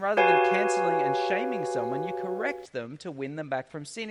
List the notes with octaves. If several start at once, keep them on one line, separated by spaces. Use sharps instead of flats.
F#4 G4 B4 C#5 F5 G#5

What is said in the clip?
Rather than canceling and shaming someone, you correct them to win them back from sin.